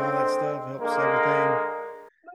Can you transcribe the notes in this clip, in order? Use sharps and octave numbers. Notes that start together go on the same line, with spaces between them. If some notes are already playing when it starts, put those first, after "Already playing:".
Already playing: D3 G#3 C4
D3 G#3 A#3